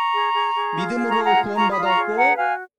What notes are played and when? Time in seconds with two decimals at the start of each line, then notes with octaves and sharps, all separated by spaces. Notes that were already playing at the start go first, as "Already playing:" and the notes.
Already playing: A#5 C#6
0.13 G#4
0.33 G#4
0.54 G#4
0.73 F4
0.94 G#4
1.09 A#5 C#6
1.15 F4
1.24 F#5 A#5
1.35 G#4
1.55 F4 A#5 C#6
1.70 B5 D#6
1.76 F4
1.85 A#5 C#6
1.95 G#4
2.17 B4 F#5 A#5
2.36 F#4 F5 G#5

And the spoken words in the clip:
믿음으로 구원받았고,